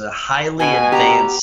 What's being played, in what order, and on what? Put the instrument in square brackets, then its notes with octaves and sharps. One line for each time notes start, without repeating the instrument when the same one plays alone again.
[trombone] B2 [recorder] G#5
[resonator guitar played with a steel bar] G4 [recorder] A#5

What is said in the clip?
a highly advanced